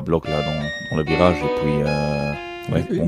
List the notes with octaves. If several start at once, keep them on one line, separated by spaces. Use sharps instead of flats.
D5 F5
A#6
D4 F#4
B3 D#4
G#5
F4